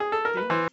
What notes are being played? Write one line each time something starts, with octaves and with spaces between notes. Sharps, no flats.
G#4
A4
A#4
B4
E3 C5